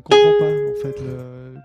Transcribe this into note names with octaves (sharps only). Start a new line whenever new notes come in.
G#4